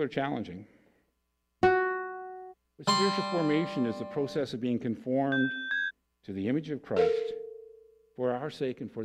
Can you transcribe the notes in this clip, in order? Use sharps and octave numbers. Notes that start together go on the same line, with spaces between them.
F#4
G3 C6
G6
G#6
A4 A#4 F5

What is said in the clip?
are challenging. But spiritual formation is the process of being conformed to the image of Christ for our sake and for